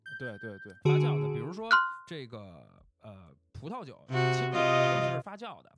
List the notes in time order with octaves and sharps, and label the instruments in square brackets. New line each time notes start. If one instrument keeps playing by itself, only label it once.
[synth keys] G6
D3 F#4 G#4 D7
[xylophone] C6 F6 F#6
[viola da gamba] C3 F#4
[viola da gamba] C3 F4 [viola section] D#5